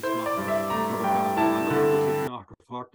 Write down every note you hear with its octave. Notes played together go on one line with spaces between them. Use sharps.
E4 C5
D5
G2
E5
A3 A#5
G2 G5
E4 A5
D3